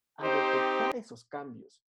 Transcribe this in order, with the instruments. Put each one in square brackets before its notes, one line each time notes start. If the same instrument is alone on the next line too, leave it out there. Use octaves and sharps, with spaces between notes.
[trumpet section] C4 D#4 G4 C5